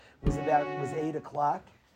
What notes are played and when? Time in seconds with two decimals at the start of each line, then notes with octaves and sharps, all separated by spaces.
0.26 D3 C#4 F#4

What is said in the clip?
was about was eight o'clock,